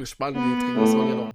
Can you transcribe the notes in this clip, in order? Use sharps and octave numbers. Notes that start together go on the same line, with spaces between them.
B3
A2 A3